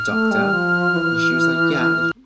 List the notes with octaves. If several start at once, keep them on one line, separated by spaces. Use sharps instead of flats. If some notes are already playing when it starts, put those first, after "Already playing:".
Already playing: F6
A3
G3
F3
F3
E3